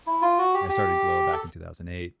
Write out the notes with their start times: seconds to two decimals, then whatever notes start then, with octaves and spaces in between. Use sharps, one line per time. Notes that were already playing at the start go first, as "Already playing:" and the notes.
0.07 E4
0.22 F4
0.39 F#4
0.54 G4
0.69 G4
1.33 A4